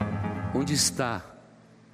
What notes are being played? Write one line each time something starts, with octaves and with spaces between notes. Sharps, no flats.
G#2
F2
G#2
F2